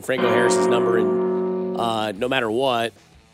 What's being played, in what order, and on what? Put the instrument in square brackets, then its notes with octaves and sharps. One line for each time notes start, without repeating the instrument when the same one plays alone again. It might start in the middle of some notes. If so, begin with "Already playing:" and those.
[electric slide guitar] F#3 A#3 C5